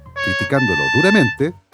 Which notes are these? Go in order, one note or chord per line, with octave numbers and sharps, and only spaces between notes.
C#5
A5